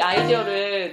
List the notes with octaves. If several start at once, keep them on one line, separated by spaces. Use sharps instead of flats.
F#5
D#3 F4 F5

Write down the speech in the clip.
아이디어를